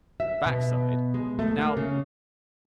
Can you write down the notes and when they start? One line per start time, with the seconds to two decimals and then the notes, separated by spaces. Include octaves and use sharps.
0.20 E5
0.46 B2
1.14 G#3
1.39 A3
1.59 A#3
1.77 C#3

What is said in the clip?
backside. Now,